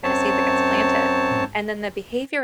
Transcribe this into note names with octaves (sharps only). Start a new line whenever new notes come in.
F#2 C4 C#5 A5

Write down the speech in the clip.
and a seed that gets planted. Mhm. And then the behavior